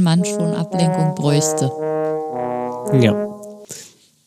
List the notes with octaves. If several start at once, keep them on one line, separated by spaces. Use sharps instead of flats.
G#3
F#3
D#3
D#3
B2
G#3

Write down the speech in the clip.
man schon Ablenkung bräuchte. Ja.